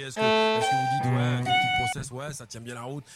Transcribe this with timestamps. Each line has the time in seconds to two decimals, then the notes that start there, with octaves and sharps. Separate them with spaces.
0.16 A3
0.62 G5
1.02 B2
1.48 F#5